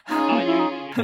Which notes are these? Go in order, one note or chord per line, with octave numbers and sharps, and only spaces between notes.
C#4 D#4 F4 G#4
E4
D#4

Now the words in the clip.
あ、いるいるいる。